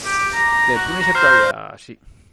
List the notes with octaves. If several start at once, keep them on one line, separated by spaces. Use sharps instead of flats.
G4
A#5
F#4
A#5
C5 F6 G6 C7